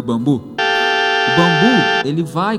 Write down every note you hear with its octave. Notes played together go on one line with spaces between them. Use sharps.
G4 A4 F5 G5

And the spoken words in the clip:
o bambu? O bambu, ele vai